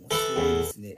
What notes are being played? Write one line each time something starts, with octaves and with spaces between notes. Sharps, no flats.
E3 A4
E2